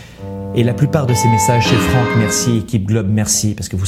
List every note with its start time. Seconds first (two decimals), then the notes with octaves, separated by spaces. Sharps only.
0.16 G2
1.09 A4
1.65 F2 D#4 G#4 C5